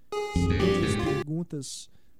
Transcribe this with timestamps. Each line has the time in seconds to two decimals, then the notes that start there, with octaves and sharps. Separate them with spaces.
0.12 G#4
0.36 F2
0.50 F2
0.59 G2 G4
0.83 G#2
0.99 F4
1.06 G4